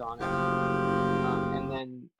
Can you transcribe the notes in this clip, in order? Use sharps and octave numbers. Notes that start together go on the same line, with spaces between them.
F#1 A2 F3 G4